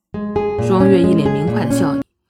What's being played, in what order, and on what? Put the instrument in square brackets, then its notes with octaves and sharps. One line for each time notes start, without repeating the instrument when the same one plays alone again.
[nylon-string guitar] G#3
G#4
A#2
C#4
G#3
G#4
A#2
C#4